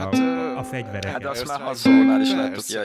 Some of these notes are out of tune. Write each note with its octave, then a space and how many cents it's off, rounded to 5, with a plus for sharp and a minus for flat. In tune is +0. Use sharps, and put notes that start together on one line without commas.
C4 -20
C4 +30